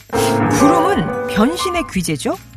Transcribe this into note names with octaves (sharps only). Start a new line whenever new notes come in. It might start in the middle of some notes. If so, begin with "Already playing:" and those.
A2 C#3 A#3 C4
E2 G2
G4 B4 C#5 G5 C6 D6
F#5
B3
C6 D6